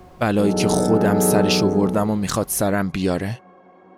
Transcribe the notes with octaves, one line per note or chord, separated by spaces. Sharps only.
E2 G2 F#3 D#4 G#4 A4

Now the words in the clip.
بلایی که خودم سرش وردم و می‌خواد سرم بیاره.